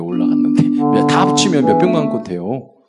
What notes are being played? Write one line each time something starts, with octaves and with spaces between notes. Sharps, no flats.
B3 D4
D3
E3
A3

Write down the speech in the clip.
올라갔는데 다 합치면 몇백만 건 돼요.